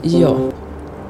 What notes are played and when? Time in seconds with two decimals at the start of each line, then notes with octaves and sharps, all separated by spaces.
0.13 C3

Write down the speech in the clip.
Ja.